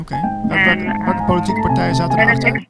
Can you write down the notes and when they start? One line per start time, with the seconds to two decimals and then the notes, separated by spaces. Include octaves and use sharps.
0.13 G#5
0.23 G#2 G5
0.44 G#2
0.65 G#2
0.86 G#2 A5
1.07 G#2 A#5
1.20 G#5
1.27 G#2 A5
1.48 A3 A#5
1.58 A5
1.69 C3 G#5
1.90 C3 A5
2.10 A3 G#5
2.31 C3